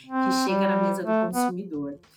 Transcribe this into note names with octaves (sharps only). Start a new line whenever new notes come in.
C4
G3
A3
B3